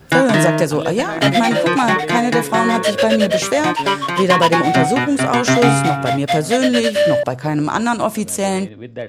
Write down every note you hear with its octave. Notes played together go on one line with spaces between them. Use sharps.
E3
D3
D#3 E5
C#3 D#5
F5
G5
D#3
D5
F3
G#5
F#3 G5
F#5
F3 F5
E3
F#3 F#5
F5
D#5
C#5
C#5
D5
D#5
G3
F5
F3 F#5
A#5
G3 B5
C#6
F3
C6
F#3 C6
B5
F#3 G#5
F#5
C3
B2
C3
B2
C3
F5
C#3 F#5
F#5
F5
F5
F5
D#5
D5
D5
D5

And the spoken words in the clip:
Dann sagt er so, ja, ich meine, guck mal, keine der Frauen hat sich bei mir beschwert, weder bei dem Untersuchungsausschuss, noch bei mir persönlich, noch bei keinem anderen Offiziellen.